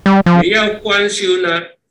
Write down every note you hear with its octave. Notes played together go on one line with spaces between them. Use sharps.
G3
F3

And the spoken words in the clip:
你要观修呢，